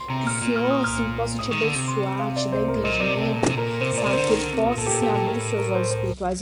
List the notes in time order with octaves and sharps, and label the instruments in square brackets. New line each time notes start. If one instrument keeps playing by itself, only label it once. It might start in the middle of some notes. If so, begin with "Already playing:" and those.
Already playing: [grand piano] C6
[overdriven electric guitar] C3 [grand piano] A#5
[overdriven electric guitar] A#2 [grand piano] F6
[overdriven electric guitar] A#2
[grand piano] F6
D#6
F6
[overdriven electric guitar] A2 [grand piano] D#6
[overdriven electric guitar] D#3
D3
C3
[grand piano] C6
F5
D5
C5
A#4
[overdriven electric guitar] A2
[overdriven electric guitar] A#2 [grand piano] D#5
[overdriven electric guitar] C3 [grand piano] D5
[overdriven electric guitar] C3 [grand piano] A4
[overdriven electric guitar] A#2 [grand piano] A4
[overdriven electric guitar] C3
[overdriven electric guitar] A#2 [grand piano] A#4
[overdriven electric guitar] C3 [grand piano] C5
[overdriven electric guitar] A#2 [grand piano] D5
[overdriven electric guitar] C3
[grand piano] C5
[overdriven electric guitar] D3
[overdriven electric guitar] D#3 [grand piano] A#4
[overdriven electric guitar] D3
C3
A#2
[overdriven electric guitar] A#2 [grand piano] A4
[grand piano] G4
[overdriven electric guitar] A#2
[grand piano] A4
[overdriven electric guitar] A#2 [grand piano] G4
[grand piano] A4
[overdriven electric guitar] A#2
[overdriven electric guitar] A2 [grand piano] A#4
[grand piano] A#4
C5
C5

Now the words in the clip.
Que o Senhor, assim, possa te abençoar, te dar entendimento, sabe? Que Ele possa, assim, abrir os seus olhos espirituais.